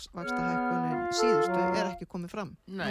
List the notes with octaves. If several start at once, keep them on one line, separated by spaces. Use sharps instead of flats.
B3 G#4 C#5 F6
F4 F5
A4
F#3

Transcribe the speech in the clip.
vaksta hækkunin síðustu er ekki komið fram Nei.